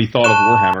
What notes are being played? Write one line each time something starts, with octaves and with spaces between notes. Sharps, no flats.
A5 C#6 F#6 E7